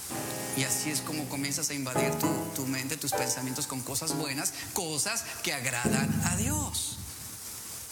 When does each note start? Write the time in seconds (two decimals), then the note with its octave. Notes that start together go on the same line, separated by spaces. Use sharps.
0.11 B1 A2 D3 G#3 C4 G4 D#5
1.95 D#2 F3 D4 G#4 E5 G#5
2.23 G#2 E3 B5
3.12 A4 B4 D5 G5
4.10 C#3
5.84 D#2 G#2 C#3 F3 A3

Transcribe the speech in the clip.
Y así es como comienzas a invadir tu, tu mente, tus pensamientos con cosas buenas, cosas que agradan a Dios.